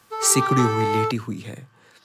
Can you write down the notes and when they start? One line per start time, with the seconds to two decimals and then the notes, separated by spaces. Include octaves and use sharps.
0.11 A4
0.22 G4
0.40 G4
0.58 A4